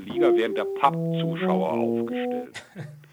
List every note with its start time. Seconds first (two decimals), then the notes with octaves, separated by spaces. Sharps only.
0.15 F4
0.47 G4
0.86 E3
1.40 F#3
1.69 A#2
2.08 B3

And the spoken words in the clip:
Liga werden der Pappzuschauer aufgestellt,